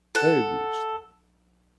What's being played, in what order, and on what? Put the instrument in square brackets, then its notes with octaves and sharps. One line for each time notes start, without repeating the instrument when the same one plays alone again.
[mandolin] A4 F#5